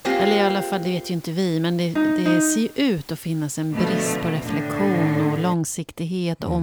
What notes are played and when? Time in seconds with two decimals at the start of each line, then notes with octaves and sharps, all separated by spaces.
0.05 G#3 A#3 C4 F4 G4
1.95 D#4
2.25 D#4
3.71 B2 D3 F3 A3
4.42 A2 D3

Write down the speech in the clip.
eller i alla fall, det vet ju inte vi, men det, det ser ju ut att finnas en brist på reflektion och långsiktighet och Mm.